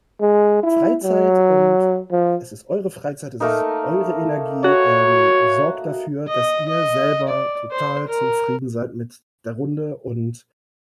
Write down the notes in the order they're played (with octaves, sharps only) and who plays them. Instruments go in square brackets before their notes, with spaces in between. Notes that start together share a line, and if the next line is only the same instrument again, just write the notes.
[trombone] G#3
E4
F#3
F3
[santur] A3 A#3 D#4
[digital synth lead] F#4 [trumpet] C#5
[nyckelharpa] D#5
D#5
D5
C5
A#4